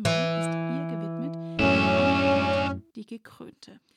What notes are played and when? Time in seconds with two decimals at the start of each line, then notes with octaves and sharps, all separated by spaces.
0.05 E3
1.59 F#2 A2 C#4 D4 E5